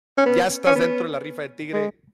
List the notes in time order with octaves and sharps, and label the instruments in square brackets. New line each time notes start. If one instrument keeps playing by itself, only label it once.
[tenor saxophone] C#4
B3
C#4
B3
G#3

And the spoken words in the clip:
ya estás dentro de la rifa del tigre.